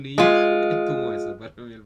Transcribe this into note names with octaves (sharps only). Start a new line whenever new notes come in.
G#3 F4